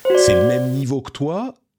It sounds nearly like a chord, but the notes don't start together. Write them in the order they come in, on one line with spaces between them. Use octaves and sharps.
C5 F#4 D5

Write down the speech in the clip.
c'est le même niveau que toi,